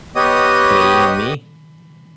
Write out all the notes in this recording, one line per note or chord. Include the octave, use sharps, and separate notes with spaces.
B3 G4 C#5 D#5 D#6